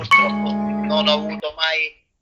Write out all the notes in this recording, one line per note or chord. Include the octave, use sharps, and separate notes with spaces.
D2 G#3 C#6 C#7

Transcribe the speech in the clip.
purtroppo non ho avuto mai,